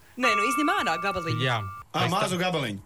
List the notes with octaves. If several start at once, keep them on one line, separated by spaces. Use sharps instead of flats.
D6 F6 C#7 E7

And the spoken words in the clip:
Nē, nu izņem ārā gabaliņu. Jā. Pēc mazu tam- gabaliņu.